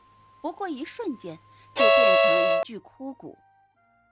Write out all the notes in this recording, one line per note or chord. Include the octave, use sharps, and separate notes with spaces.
C#5 E5